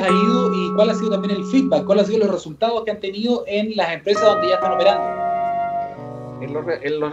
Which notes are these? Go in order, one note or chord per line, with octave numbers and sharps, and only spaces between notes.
F#3 G#4 C#6 E6
B1 F2 A2 D#5
G1 F#3 F5
B2 D3